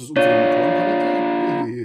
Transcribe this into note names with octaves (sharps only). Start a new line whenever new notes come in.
D4 F4 C#5